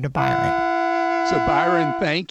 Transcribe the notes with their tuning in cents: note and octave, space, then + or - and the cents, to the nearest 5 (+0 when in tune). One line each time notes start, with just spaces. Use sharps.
E4 +40 F#5 -10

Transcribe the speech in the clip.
to Byron. So, Byron, thank